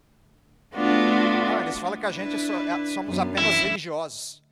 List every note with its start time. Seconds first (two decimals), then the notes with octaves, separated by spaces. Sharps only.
0.74 A3 B3 D4 F4 F#4
2.12 D4 E4 B4
3.07 F#2 B3
3.38 E3 E4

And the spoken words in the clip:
Não, eles falam que a gente é, somos apenas religiosos.